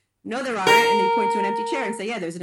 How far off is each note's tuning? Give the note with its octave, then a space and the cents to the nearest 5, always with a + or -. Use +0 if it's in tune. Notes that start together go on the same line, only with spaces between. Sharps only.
A#4 -10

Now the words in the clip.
no, there aren't, and you point to an empty chair and say, yeah, there's an